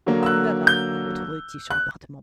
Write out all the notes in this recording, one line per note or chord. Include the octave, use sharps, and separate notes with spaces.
D3 F#3 A#3
E6
F#6
G6
F#6